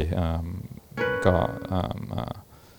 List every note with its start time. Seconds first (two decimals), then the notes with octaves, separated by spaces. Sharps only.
0.97 C#4 A#4 B4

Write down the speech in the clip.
อ่าก็อ่าอ่าอ่า